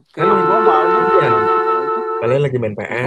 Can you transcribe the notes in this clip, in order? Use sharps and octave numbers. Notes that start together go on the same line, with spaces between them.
F4 F#4 A4 E6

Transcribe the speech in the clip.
kayaknya Kan gua sama Aldo iya, nggak gitu. tahu tuh. Kalian lagi main PS.